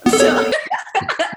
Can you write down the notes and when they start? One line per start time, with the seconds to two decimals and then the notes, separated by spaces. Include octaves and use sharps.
0.06 B3
0.13 A4
0.20 C#5